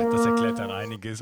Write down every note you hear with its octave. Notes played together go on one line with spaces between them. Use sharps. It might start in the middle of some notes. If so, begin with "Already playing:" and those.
Already playing: A#3